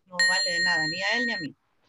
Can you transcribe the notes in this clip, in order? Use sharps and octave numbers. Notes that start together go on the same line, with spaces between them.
A#6